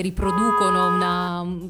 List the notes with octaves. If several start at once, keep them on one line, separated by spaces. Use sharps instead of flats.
G#4 B5